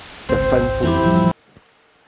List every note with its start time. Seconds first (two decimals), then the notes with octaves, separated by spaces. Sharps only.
0.29 G#1 C#2 C4 C5
0.83 F2 E3 C4 E4 G4
1.04 A2 F3 G3